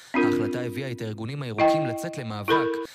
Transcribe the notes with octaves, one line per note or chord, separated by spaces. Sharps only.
C4 D4 F4 A#4
E4 D#5 G5
E4 A4 A#4 B5